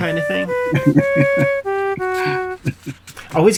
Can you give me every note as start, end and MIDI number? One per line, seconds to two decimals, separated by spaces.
0.04 0.44 74
0.47 0.74 71
0.76 0.90 72
0.96 1.59 73
1.65 1.93 67
1.99 2.53 66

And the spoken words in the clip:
kind of thing. Always